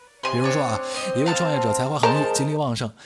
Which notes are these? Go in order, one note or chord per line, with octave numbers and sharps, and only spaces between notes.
C3 G#5 C6
C4 D4 C#5
C5 D#5
F5 A5 F6
G#3 A#4 C5 A5